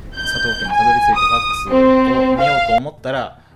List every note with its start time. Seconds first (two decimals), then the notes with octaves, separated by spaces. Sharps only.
0.17 G6
0.71 G#5
1.14 D#6
1.70 C4
2.41 F5